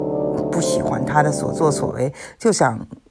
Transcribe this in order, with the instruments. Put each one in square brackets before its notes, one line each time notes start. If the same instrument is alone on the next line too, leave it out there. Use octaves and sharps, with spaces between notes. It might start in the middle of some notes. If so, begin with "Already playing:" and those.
Already playing: [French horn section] D2 C3 F#3 A3 D#4
D5
C5
D2 C3 G3 C5